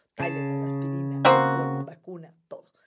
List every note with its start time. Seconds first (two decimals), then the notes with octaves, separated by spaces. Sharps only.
0.20 C#3 A5
1.25 A#3 C4 F#4